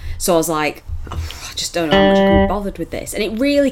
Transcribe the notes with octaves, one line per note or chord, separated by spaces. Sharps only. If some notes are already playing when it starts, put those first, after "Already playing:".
G3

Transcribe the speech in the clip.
so I was like, "Oh, I just don't know how much I can be bothered with this, and it really